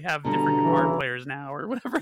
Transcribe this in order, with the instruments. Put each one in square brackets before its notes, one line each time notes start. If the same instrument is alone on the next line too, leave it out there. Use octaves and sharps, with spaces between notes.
[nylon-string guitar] B2 D3 G3 [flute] A#5
[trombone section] B1 C#3 E3